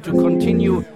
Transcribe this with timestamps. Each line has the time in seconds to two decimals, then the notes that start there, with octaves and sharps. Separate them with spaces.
0.09 F3 G#3 C4 F4 C5
0.41 F2 F3 A#3